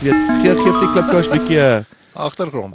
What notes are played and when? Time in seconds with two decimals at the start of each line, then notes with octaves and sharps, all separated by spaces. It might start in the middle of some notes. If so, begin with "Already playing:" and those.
0.12 D#4
0.29 B3
0.47 A4
0.59 B5
0.65 B3 C#6
0.75 D#6
0.83 D#4 E6
1.01 B3
1.19 A4
1.36 B3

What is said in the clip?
Jy weet, gee gee vir die klipkous bietjie 'n Agtergrond.